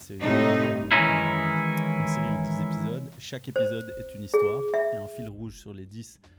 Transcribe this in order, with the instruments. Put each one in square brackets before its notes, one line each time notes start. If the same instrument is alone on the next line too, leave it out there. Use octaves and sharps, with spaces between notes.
[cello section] A2 C3 D#4
[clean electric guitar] D#3 E3 G#3 C#4 D#4 E4
[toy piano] C5
G#4
E5